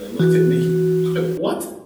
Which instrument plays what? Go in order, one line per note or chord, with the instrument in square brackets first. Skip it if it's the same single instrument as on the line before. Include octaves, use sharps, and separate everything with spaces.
[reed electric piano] E3 [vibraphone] F#4